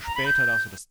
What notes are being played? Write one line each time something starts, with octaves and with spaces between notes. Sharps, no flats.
A#5
B5
G6